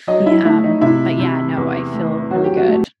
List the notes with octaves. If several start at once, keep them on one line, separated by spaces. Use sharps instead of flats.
F#3 D#5
E4
A3 E4
D#4
C3 E4
C3
E2
A3
F#3 F#4
G4
F#4
A3